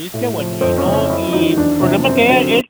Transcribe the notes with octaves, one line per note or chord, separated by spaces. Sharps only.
A2
F3
F2 C4
C#4
C#3 E3
C#4
F#2 E4
D#3 F#3 D#4
E2 D4
C3 F3
F#2 C4
D3 F#3 C4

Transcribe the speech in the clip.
Y es que bueno, y no, y problema que él